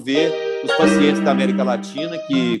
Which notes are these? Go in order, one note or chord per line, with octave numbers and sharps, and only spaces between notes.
G4 A#4 D#5
A#4 C#5 G5 F6 G#6 G7
G3 D#4 E4
D#5
F3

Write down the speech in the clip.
ver os pacientes da América Latina que